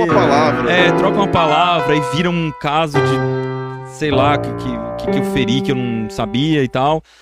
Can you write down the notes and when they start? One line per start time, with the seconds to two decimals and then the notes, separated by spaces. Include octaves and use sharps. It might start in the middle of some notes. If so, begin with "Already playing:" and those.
0.09 A#1 B2 B3 D4 C#6 D#6
0.77 E3 C#4 F4 G4 A4 B4
1.35 G#5 A#5 C6 C#6 E6
1.49 F5 E6
1.79 B4
2.94 C3 G4 G5
4.12 A#1
5.07 G3